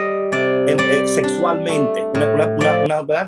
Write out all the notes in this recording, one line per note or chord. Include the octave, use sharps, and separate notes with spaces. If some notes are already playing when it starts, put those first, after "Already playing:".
Already playing: G3 D#5
C3 D5
G3 D5
D4
A3
A2
F3 D5